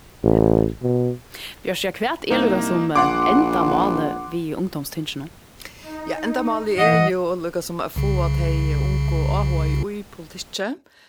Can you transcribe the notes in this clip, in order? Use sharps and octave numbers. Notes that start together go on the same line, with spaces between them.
A1
B2
C2 A#3 D#4
A#1 F#5 C6 D6
D#4
E3 D#5 F#5
C2 C#3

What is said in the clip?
Ja, Vi har sett hva er det som enda maler vi ungdomstingene? Ja, enda maler er jo lukka som er få at hei unge og AHI i politikken,